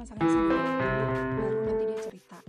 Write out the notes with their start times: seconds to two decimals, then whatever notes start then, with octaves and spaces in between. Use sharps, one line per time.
0.21 E3
0.50 C4
0.80 C3
1.08 C3
1.37 A3
1.67 A3